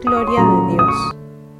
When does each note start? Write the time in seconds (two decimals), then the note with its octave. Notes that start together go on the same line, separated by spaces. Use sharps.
0.07 D#6
0.17 C#6
0.27 C6
0.37 A#2 F#3 A3 C#4 A#5
0.79 D#6
0.88 C#6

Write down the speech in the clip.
gloria de Dios.